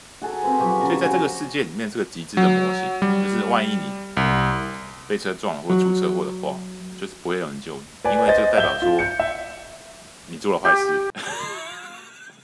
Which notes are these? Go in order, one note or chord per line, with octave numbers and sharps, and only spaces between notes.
F#4 G#4 A4 A#5
C4 B4 C5
F3 F#3 G4 C#6
C#3 A#5 C#6
F#4 C5 C#5 G5
F#3
G3
C2
F#3
B4 D5 G#5
C5 D#5 A6
E5 G6 G7
F4
G6 C#7
E5
G4